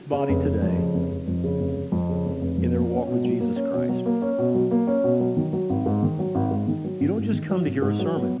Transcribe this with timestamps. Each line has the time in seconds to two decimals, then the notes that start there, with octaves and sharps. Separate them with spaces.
0.12 C#3
0.29 F1
0.45 F1
0.62 F2
0.78 C#3
0.94 F1
1.11 F1
1.28 F2
1.44 C#3
1.60 F1
1.77 F1
1.92 F2
2.09 C#3
2.25 F1
2.41 F1
2.58 F2
2.74 A#3
2.91 C#4
3.07 B2
3.24 F#3
3.40 A#3
3.56 C#4
3.73 B2
3.89 F#3
4.06 A#3
4.22 C#4
4.39 B2
4.55 F#3
4.71 A#3
4.87 C#4
5.04 B2
5.20 F#3
5.37 D#3
5.53 F#3
5.70 G#1
5.86 G#2
6.03 D#3
6.19 F#3
6.35 G#1
6.51 G#2
6.67 D#3
6.85 F#3
7.00 G#1
7.17 G#2
7.33 D#3
7.50 F#3
7.65 G#1
7.82 G#2
7.99 F#3
8.15 B3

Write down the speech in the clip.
body today in their walk with Jesus Christ? You don't just come to hear a sermon.